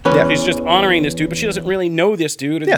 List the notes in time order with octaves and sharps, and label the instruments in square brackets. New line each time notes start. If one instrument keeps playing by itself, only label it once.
[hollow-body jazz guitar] E2 E3 C#4 B4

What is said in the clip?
Yeah. She's just honoring this dude, but she doesn't really know this dude or Yeah.